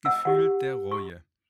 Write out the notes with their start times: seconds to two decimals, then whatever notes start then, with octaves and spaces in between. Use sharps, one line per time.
0.05 F#5 E6
0.25 G4 F#5
0.91 C#6